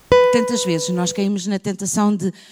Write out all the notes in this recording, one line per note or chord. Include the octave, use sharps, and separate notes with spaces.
B4